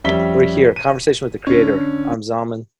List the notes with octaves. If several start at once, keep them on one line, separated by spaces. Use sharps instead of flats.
F2 G3 C#4 E5 B6 G7
D#7
D3 C#4